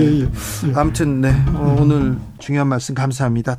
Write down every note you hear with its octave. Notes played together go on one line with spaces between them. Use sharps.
F3
A#2
G#2
A#2
C#3
F3
D#3
C#3
G#2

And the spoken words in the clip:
예, 예. 예. 아무튼 네. 어, 오늘 중요한 말씀 감사합니다.